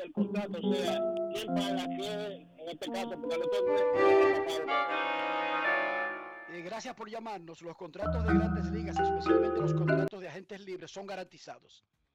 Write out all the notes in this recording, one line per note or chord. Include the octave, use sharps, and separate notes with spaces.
G3 G#3
G3 B3 G#4
F4 E5
F3 C4 F5
A#3
B4
D4
D4 E4 G4
C#4 D5 F5
E3 F3 C#4 D#4
A2 E3 F#3 F4 C#5 D5
D#2 E3
F#3 G3 E4
G4 G5
E4 F4 G4 A4 C5
D#3
C#4 F#4 G4 D#5 E5